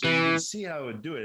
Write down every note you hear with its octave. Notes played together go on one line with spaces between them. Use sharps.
E3